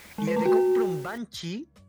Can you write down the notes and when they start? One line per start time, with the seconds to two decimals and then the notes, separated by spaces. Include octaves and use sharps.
0.18 G#3
0.27 B4
0.36 A3
0.45 F#4